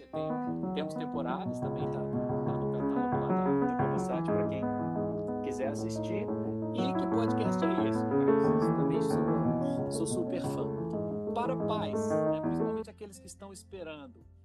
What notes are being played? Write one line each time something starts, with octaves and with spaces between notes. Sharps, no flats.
D#3
B3
E2
F#3
D#3
B3
E2
F#3
B2
C#2
C#2
G#3
B2
C#2
C#2
G#3
C#3
B3
C#2
F#3
C#3
B3
C#2
F#3
E3
G#2
G#2
B3
E3
G#2
G#2
B3
G#3
A2
A2
D#4
G#3
A2
A2
D#4
F#3
E4
A2
B3
F#3
E4
A2
B3
C#3
A3
D#2
E3
C#3
A3
D#2
E3
B2
C#4
C#2
A3
B2
C#4
C#2
A3
E3
G#2
G#2
A3
E3
G#2
G#2
A3
D#3
D#4
E2
A3